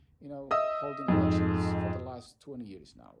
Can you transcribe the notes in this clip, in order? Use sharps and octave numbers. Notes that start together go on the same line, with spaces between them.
D#5 E5 D#6 E6
F2 G#2